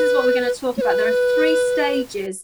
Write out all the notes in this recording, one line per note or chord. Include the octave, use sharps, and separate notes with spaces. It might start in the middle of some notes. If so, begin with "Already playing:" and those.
Already playing: B4
C#5
B4